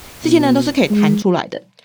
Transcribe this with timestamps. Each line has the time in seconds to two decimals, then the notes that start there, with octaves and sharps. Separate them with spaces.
0.24 B2
0.90 G#3